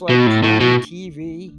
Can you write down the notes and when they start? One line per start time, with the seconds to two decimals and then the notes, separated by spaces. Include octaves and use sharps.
0.09 B2
0.27 A2
0.43 A2
0.60 B2